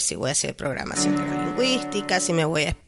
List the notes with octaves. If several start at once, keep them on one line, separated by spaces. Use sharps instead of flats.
D3 F#3 D4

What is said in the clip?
si voy a hacer programación neurolingüística, si me voy a